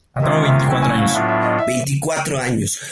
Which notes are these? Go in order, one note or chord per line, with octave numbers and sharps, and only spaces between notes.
D#5
C3 D#3 G#3 C#4 F4 E5
D#5
E5
F#3 A3 C#4 E4 G5
G#5
F5
A2 F#3 B3 D4 F4 E5
E5
D#5
E5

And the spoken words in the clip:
Ah, tengo 24 años. 24 años.